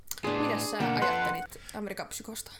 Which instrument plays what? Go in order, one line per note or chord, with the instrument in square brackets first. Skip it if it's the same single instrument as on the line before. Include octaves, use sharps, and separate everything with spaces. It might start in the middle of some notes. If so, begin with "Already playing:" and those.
[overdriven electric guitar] A2 B3 [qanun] D4 C6 [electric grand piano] G#4
[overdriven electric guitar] B2 D3 [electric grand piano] A#3 [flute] F#5 [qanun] G5
[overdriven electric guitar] F3 A4 [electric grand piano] B4 C6 F#6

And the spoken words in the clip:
Mitäs sä ajattelit Amerikan Psykosta?